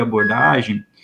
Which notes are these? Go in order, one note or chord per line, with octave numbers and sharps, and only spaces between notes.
G#6